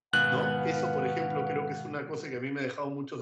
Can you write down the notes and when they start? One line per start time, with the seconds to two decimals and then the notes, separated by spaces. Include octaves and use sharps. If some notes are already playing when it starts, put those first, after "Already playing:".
0.13 G#2 B2 D#3 B4 F5 F#5 F#6